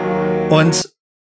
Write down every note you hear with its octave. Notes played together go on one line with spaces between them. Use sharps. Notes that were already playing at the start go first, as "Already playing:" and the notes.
Already playing: D#2 D#3 F#3 A#3
F#3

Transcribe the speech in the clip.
Und